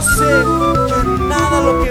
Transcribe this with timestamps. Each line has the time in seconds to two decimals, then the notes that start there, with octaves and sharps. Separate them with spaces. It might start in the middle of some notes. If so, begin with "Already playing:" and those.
0.07 F6
0.15 A4 E6
0.29 E4 F6
0.45 E4 D#6
0.59 C#5 D6
0.74 B4 E6
0.89 B4 E6
1.04 F#4 D#6
1.19 F#4 D6
1.34 E4 C#6
1.49 E4
1.64 B4 C#6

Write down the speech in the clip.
sé que nada lo que